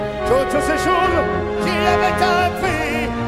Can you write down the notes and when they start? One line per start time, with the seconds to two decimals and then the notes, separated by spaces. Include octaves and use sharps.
0.20 F#4
1.60 G#3